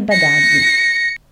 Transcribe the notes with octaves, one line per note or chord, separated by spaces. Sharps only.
A#6 C#7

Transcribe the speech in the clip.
bagagli.